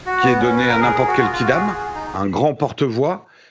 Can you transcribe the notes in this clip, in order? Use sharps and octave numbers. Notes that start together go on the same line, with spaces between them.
F#4
B3
C#4
B4
A#4
G#4
G#4
F#4
F4
F4
F#4
G#4
G#4
D#4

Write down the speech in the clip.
qui est donnée à n'importe quel kidam, un grand porte-voix,